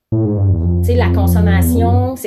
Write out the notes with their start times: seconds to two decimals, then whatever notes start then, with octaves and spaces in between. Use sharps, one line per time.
0.12 A2
0.25 G#2
0.37 G2
0.50 E2
0.63 F2
1.62 E2
1.76 F2
1.88 F#2